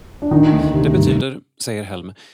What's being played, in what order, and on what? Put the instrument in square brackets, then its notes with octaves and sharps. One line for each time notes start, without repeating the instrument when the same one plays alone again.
[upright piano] D4
[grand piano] D#3 [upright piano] D#4
[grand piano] D2
C3
G2